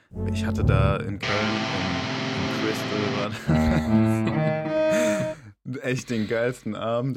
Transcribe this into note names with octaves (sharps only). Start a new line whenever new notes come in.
F#1 F#2 A3
A1 D2 C3
A2 C3
D#2
A2
D#3
D#4